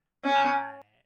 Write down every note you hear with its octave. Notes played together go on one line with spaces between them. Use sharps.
C#4